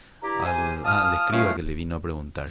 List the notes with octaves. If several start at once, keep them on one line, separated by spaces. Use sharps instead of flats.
G2 E4 G4 A#5
C3 C5 G#5
F4 A5 D#6 F6
G2 G3 A3 C#4 F4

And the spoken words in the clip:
Al, ah, al escriba que le vino a preguntar.